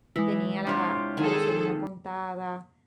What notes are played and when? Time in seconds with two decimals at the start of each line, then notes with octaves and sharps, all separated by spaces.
0.16 E3 G#3 E4
0.67 C3 D4 F4 G4 C#5
1.17 D#3 G#4 A4 G#5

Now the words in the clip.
tenía la, la gasolina contada